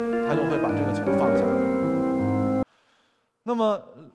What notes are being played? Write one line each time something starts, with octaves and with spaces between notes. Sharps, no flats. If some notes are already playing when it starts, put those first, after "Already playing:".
Already playing: A#3
F4
E3 E4
D#4
G#2 D4
G3 C#4
A#3
B3
A#3 C4
E3
G#2